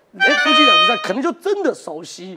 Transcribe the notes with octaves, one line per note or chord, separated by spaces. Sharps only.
G5
D5
F#5
D#5